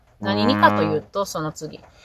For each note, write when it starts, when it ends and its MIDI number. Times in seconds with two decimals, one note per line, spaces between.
0.23 0.98 44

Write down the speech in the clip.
何にかというと、その次。